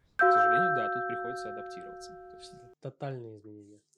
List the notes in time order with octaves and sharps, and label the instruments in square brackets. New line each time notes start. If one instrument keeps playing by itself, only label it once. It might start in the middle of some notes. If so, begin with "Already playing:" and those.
[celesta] F#4 F5 E6 G6